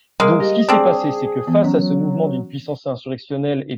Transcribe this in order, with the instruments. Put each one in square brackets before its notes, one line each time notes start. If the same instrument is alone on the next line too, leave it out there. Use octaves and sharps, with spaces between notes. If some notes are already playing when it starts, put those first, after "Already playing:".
[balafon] G3 A#4 [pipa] G#3 A#3
[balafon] G4 [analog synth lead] D#5
[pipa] C4 D4 [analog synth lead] G#4
[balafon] E3 B3
[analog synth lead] F#3 [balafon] C#4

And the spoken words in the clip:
Donc, ce qui s'est passé, c'est que face à ce mouvement d'une puissance insurrectionnelle et